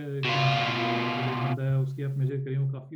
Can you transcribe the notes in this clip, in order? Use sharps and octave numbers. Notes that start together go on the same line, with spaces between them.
B2 F4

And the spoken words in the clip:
کی مثال لے لیں اگر ایک بندہ ہے اس کی آپ میجر کریں وہ کافی